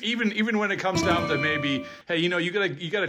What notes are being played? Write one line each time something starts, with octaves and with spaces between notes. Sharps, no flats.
E4
D5
D#4
D5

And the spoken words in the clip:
Even even when it comes down to maybe, hey, you know, you gotta you gotta